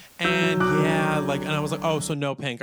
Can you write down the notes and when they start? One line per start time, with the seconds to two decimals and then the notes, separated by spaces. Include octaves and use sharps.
0.24 F#3 E6 G6
0.43 F#3
0.60 F#3 D6 F#6
0.78 D3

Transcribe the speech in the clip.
and yeah, like." And I was like, "Oh, so no pink.